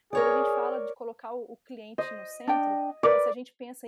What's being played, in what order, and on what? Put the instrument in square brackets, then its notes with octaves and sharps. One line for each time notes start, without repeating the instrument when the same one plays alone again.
[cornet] G#4 [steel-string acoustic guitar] A#4 C#5 D5
[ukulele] C5 [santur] D#5
[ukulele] D4 D5 G5
[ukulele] A#4 B4 [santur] D5